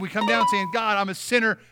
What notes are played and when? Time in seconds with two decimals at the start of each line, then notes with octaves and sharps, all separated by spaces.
0.21 A#5
0.28 D5
0.34 C#5
0.41 B5